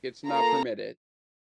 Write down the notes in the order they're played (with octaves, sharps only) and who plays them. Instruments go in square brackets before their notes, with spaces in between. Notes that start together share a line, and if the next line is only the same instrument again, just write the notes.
[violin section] A#3 F4 A4 A#5